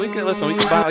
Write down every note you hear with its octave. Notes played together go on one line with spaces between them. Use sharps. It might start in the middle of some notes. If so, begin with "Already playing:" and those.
Already playing: G#3
G#3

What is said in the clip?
we could listen. We could buy.